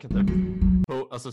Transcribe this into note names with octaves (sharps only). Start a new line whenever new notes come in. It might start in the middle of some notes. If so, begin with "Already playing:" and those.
G3
F#3
F#3